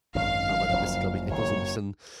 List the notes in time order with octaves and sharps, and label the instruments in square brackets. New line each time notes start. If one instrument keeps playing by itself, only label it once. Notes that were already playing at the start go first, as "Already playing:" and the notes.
[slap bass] G#1 F#2 D#3 [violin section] F5
[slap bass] F#1 F#2 F3
[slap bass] F#1 F#2 D#3 F#3 [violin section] C#5